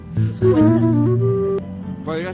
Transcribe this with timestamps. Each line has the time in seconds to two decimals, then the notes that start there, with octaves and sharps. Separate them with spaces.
0.17 A2
0.42 A2 F#4
0.55 D#4
0.61 A2
0.68 A#2 E4
0.80 E4
0.93 D4
1.06 F#4
1.19 G4